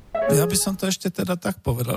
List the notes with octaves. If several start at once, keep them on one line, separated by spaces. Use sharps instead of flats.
E5
C#5
G#4